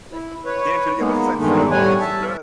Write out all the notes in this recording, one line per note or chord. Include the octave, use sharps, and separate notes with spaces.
E4
B4 C#5
G#3 A#3 B3 D#4
E2 G2 D#3 G#3 A3 D#4
A2 G3 C#5 F#5 G#5
E5 A5